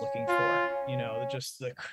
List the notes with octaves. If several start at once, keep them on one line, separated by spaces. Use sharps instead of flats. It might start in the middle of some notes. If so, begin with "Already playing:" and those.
Already playing: C#4
F4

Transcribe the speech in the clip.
looking for. You know, just the,